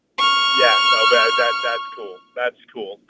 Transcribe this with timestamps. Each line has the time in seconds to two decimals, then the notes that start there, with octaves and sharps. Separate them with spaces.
0.18 C#6 F6